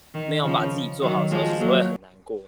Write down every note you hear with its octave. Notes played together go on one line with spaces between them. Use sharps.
D#3
C#3 F3
D#3 F#3
F3 G#3
F#3 A#3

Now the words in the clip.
没有把自己做好的时候，其实会很难过。